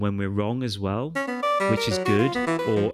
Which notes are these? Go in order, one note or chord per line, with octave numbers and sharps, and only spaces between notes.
C#4
B3
D5
G3
A#4
F#3
F#4
F4
B3
E3
B4
F3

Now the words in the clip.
when we're wrong as well, which is good. Or